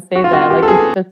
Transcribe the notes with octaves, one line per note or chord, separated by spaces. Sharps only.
F#4
F4
F#4
F4
G4
A4
G#4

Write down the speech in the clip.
say that. Like, it's just